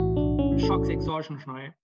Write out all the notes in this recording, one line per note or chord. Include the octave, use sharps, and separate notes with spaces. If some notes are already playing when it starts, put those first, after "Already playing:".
Already playing: B1 A2 E3 E4 F#4
B1 D4
C#4
A2 E3
A4